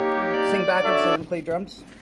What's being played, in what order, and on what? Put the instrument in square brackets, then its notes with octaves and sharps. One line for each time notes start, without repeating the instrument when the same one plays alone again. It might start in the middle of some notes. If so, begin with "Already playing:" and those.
Already playing: [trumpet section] A#3 D#4 G4 [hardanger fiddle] C#5
[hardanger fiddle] D5
[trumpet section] D4 F#4 A4 C#5 E5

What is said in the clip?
I'm sing backups and play drums